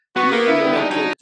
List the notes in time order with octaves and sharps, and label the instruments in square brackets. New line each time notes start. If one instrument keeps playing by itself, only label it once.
[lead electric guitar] B3 [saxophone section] F#4
[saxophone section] A#3
E4
G3
[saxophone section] D4 [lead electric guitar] D#4
[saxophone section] F#3 [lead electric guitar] D#4